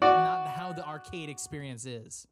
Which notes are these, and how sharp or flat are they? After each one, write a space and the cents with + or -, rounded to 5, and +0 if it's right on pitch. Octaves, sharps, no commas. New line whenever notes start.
F#4 +0 D5 +0